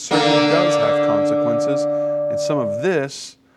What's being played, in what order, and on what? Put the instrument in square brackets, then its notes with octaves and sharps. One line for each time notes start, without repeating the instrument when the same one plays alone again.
[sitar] D3 A#3